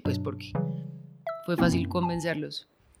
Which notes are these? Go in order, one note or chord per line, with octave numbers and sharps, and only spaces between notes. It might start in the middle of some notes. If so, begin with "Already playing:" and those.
G2 B2 F#3 D4
C#3 E3 F#3 G3
E5 E6
B2 F3 A#3 C4 C#4 E4
F#2
G#5 A5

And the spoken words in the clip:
pues porque fue fácil convencerlos.